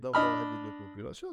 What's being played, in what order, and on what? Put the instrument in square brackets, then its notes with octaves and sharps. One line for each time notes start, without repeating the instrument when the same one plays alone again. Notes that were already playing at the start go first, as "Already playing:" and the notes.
[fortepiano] D4 D#5 B5 F6